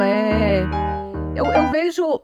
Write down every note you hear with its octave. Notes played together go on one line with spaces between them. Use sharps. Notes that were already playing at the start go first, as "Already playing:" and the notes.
Already playing: B3
D#2
G3 G#5
D#2
F5
B3 G5